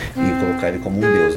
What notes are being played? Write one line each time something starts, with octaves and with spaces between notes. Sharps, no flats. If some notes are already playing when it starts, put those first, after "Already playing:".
C4
G#4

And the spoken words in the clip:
e colocar Ele como um Deus.